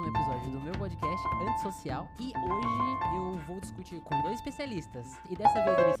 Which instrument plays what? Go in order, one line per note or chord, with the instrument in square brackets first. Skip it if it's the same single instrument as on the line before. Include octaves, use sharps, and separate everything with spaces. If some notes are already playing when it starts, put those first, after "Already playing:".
Already playing: [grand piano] C6
A5
C6
C6
A5
A5
C6
C#6
C6
A5
A5
G#5
E5
C#5
C5